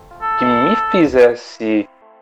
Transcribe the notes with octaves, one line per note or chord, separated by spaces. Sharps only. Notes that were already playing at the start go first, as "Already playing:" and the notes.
A4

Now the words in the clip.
que me fizesse